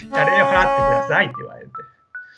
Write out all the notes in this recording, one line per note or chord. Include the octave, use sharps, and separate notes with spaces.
C#4